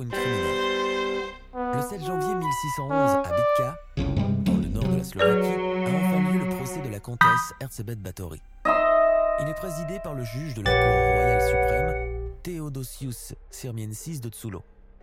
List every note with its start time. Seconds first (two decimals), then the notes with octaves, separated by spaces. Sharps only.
0.13 G3 B3 C5
1.55 B3
2.03 F#4
2.44 B5
2.90 C#4
3.31 D5
3.97 F1 C2 F2 C#3
4.17 G2 C3 G3 G#3
4.46 D2 F#3 A3 C4
4.63 G1
4.81 C3 F#3
5.19 F#3 G#4 B4 D5
7.21 B5 D#6 G6 B6
8.65 D#5 E5 C6
10.65 A#1 G4 B4 C#5 F#5 A6